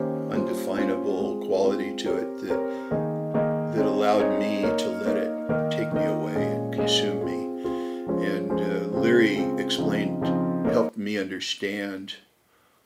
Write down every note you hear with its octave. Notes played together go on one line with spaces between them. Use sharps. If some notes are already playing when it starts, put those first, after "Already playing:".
Already playing: D#3 A#3 C#4 G4 C5
G3 A#3 C#4 F4 C5
G3 A#3 C#4 F4 C5
G#3 C4 F4
G#3 C4 F4
C4 G4 A#4 C#5
C4 G4 A#4 C#5
D#3 A#3 D#4 G#4 D#5
D#3 A#3 D#4 G#4 D#5
C4 D#4 G#4 C#5
C4 D#4 G#4 C#5
A#3 D#4 A#4 C#5
A#3 D#4 A#4 C#5
D#3 A#3 D#4 A#4 D#5
D#3 A#3 D#4 A#4 D#5
A#2 G#3 C#4 G#4 D#5
A#2 G#3 C#4 G#4 D#5
C4 F4 G#4
C4 F4 G#4
F3 G#3 C#4 F4 C5
F3 G#3 C#4 F4 C5
C#3 G#3 C4 F4 C5
C#3 G#3 C4 F4 C5
C#3 F3 C4 D#4
C#3 F3 C4 D#4
A#3 D#4 A#4 C#5